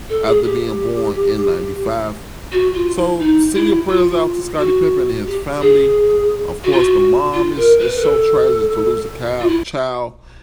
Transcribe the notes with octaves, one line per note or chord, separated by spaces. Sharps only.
A4
G#4
G4
F#4
F4
E4
D#4
E4
F4
F#4
G4
G#4
F#4
F4
F#4
F4
A#4
B4
A#4
A4
F4
E4